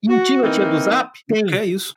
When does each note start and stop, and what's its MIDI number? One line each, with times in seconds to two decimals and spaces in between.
0.09 0.43 66
0.43 1.00 52
0.43 1.00 58
0.43 1.00 60
0.43 1.00 63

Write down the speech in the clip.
E um tio a tia do Zap tem, que é isso?